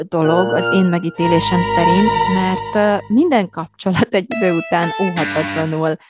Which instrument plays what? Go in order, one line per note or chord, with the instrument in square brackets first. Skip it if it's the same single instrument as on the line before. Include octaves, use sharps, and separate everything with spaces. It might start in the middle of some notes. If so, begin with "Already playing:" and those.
[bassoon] A#2 [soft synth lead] F#6
[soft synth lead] F6
[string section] G#1 A#4 A#5 B5
[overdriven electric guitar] E5
A4
G2